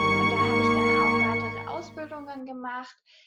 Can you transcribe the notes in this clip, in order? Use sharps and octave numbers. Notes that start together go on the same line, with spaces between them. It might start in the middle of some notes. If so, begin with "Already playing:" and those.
Already playing: G1 G2 D#3 A#3 C#6
G#2 D#3 A#3 C#6